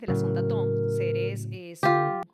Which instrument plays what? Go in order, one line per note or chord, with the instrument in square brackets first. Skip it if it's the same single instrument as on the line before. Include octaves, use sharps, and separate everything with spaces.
[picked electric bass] A2 C#3 F#3 [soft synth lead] A#4
[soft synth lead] D3 [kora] F4 G4